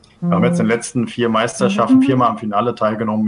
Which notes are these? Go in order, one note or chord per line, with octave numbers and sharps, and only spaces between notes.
F3
G3
G#3
C4
C#4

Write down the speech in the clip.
wir haben jetzt in den letzten vier Meisterschaften viermal am Finale teilgenommen.